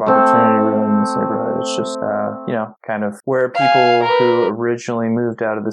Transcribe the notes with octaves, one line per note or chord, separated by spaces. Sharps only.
A3 C4 A4
F5 G#5
A#4 B4